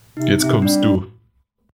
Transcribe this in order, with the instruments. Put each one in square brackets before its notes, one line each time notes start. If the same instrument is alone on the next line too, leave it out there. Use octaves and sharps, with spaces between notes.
[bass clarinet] C3 [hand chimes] D#4
[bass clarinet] C3 [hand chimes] C4
[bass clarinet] G3 [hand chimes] D4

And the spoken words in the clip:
jetzt kommst du.